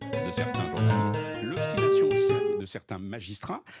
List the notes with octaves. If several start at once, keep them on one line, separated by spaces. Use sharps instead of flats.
C#4
B3
B3
F#4
A2
G#2
D#3
F4
D#3
G4
G4
G#4